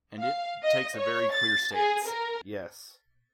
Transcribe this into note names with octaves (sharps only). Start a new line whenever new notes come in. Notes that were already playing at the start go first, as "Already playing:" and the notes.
F5
D#5
C#5
A6
G#4
A#4